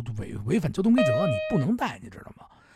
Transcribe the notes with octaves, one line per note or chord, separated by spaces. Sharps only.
D#5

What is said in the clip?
违违反交通规则，你不能带，你知道吗？